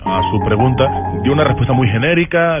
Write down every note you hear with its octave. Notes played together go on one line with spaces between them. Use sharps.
F#1 A#5
A#5
A5
F#1 G#5
G5
F#1 A5
G#5
G5
G#5
F#2
D3 G#5
G5
D3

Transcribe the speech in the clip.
a su pregunta dio una respuesta muy genérica,